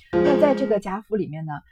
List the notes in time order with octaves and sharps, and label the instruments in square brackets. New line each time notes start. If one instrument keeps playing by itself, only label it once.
[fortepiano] F3 [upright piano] G#3